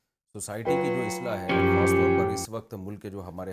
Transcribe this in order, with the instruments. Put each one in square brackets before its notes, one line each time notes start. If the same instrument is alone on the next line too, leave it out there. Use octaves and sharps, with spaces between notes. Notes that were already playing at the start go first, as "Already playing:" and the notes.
[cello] F#3 [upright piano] F4 B4 G5
[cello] F#2 F#3 [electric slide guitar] F3 C#4 [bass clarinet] G4